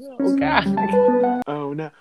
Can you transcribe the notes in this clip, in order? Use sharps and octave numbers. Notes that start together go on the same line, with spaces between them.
C#4
D2
G3
A5
B4
B3
F#5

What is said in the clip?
Oh God, Oh no!